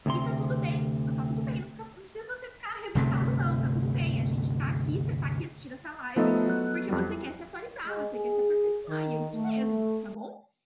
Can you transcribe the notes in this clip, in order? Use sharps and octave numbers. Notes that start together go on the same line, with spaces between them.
D2 C3 C6
G1 D2 C3 A3
F3 A3 B3 D#4 A4 D#5
F#3 F#6
F2 F#3 G3
E4
G#3
G#4
D#3
A3